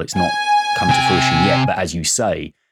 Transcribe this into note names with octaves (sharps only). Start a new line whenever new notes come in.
G#5
C3 G5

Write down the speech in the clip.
It's not come to fruition yet, but as you say,